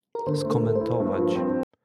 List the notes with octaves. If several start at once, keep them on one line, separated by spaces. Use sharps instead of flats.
A#4
D3 C5
A3
A#4
A4
C5
E4
G2
F3
C4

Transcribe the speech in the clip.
skomentować